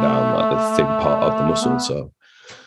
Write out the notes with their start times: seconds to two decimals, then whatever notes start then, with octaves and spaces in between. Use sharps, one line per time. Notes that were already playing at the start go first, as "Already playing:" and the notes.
Already playing: A3
1.62 B3